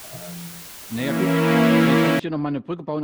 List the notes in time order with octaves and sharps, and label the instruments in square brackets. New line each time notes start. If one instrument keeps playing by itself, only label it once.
[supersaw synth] E3 A#3 C#4 E4